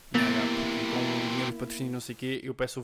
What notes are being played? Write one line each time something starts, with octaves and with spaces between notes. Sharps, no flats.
C3 E3 A#3 B3 E4 A6